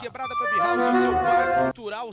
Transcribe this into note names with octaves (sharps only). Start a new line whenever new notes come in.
D6
D5
F4
B3
F#4
D#2
F4
C5
C3